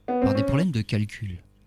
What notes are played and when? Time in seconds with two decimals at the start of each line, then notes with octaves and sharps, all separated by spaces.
0.08 B3
0.22 C4
0.35 C#4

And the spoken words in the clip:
par des problèmes de calcul.